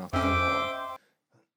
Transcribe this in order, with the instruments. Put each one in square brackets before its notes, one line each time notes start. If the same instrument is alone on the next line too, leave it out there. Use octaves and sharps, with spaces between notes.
[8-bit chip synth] F2 C#4 [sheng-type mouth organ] C5 G5 C6 [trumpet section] D#5 D6 [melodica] E5